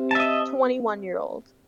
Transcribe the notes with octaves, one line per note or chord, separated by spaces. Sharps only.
D#5 E5 A5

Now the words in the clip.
21 year old.